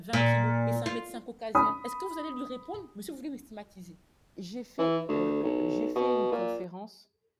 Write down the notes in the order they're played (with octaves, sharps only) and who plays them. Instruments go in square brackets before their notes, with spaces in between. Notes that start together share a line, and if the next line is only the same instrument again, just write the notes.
[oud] A#2
F4
[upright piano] B5 D#6
[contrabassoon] E3
D2
B1
B2
A#2